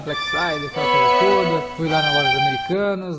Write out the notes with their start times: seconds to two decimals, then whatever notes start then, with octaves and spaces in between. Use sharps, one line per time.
0.10 D6 A6
0.75 B3 C#5 E5 B5 C#7
1.88 G5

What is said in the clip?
Black Friday, aquela coisa toda. Fui lá nas lojas americanas,